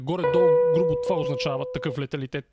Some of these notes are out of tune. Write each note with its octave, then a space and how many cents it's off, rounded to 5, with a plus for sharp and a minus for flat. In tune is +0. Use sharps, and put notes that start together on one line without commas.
B4 -15
B4 +30